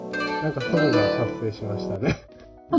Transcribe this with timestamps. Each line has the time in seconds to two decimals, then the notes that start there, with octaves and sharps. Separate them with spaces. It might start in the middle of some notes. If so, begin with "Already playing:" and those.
Already playing: B2 F#3 A3 D4
0.13 C5
0.20 D5
0.27 A4 C5
0.60 D2 D3 F#3 C4 E4 B4 D5
0.77 C5 E5
0.93 B4 D5
1.57 E2 B2 F#3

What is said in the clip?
なんかそこが発生しましたね。